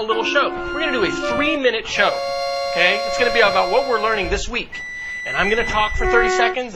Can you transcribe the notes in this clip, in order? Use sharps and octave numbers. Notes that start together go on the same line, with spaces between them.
C#4 E4 F4 F#5
F6
D5
C#5 F5
B6
F#4